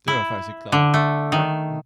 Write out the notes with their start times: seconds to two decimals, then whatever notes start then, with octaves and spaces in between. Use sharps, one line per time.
0.08 E4
0.72 D3
0.94 A3
1.32 D#3